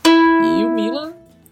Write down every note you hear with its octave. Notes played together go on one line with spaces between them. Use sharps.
E4